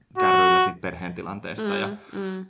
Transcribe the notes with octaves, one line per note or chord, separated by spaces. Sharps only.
F#4